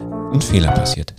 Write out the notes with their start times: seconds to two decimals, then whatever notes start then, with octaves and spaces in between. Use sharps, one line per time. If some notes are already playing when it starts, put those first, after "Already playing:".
Already playing: A#1
0.12 A3
0.31 A#2
0.49 D#4
0.68 C3 F#5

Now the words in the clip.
ein Fehler passiert.